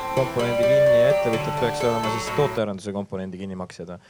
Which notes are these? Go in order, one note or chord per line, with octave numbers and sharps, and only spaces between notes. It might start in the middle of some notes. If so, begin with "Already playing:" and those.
Already playing: A2 C4
E3
G3
G3
F#3
G4
D3
A3
A4
F#3
A2